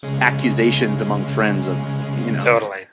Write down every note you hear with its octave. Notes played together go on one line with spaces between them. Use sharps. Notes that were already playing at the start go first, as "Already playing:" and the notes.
C#3 G#3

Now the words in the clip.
accusations among friends of you know Totally.